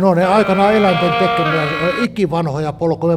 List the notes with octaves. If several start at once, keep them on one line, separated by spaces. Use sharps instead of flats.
A#3
G#3
G3
C3
A#3
A#3
D#4
C#4